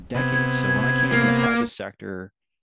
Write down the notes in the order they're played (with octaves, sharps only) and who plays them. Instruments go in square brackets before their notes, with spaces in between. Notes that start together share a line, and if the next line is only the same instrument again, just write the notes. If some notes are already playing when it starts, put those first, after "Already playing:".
[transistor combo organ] C3 B3 [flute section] G#6
[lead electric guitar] A#3